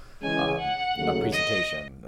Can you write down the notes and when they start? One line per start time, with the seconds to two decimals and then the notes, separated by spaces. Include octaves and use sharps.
0.22 C#3 E3 G#3 C#4 G#5
0.59 F#5
0.96 D#2 C#3 F#3 A3
1.33 D#5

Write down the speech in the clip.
a um, a presentation.